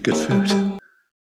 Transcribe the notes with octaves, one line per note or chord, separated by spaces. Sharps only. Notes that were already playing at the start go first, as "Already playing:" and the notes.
D#2
G3
G3